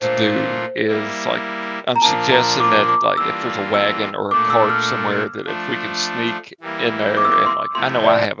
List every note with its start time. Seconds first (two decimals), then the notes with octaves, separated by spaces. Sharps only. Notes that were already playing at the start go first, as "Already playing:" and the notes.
Already playing: A#2 A3 D4 F4 C5
0.87 G3 A#3 E4
1.96 A#5
2.02 A#2 F3 A#3 D4 A5
2.31 A#5
2.60 D6
2.89 D6
3.17 E3 G3 A#3 D4 F4 E6
3.74 E6
4.31 A#2 A3 D4 D6
4.50 E6
4.70 F6
5.46 F3 A3 D4
6.61 E3 G3 A#3 E4
7.17 D6
7.25 E6
7.32 D6
7.46 C6
7.74 C3 F3 A3 E4 C6
8.04 D5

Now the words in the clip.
to do is like I'm suggesting that like if there's a wagon or a cart somewhere that if we can sneak in there and like I know I have